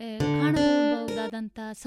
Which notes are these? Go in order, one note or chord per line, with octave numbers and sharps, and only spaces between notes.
D3
D4
A#4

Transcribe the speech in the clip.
ಕಾಣಬಹುದಾದಂಥ ಕಾಣಬಹುದಾದಂಥ